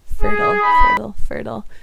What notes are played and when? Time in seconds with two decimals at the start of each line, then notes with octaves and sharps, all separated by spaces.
0.21 G#4
0.61 D#4 B5